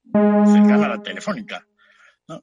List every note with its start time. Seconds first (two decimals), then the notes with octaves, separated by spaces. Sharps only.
0.15 G#3